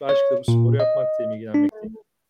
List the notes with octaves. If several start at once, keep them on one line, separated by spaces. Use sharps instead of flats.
C#5
A#2
D#5
D4